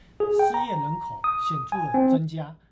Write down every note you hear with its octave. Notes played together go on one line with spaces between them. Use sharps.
G#4
G5
A#5
D#6
G#5
C4